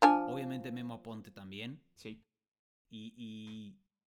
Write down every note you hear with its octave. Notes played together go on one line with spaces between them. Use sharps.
F3 D4 G#5